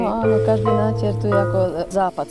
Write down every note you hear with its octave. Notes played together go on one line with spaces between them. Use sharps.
A2 A4 C5
A#4 F5 C6
F4 C5 D#6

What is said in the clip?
Áno, áno, každý nátier tu je ako západ